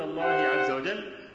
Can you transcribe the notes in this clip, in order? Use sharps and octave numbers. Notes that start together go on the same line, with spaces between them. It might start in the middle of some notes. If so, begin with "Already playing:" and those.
G4 C5 F#5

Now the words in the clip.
الله عز وجل